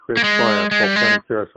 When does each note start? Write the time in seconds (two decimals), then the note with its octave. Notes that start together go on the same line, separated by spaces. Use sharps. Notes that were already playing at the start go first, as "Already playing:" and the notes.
0.17 A#3
0.24 G#3
0.71 G#3
0.83 G3
0.96 G#3